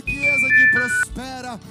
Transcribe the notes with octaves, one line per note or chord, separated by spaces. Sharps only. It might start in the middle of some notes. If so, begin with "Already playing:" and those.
D#7
D7
A6
F#6